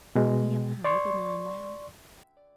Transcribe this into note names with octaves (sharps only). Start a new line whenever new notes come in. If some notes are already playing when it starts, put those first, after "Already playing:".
B2 G#3
D5 C6 C#6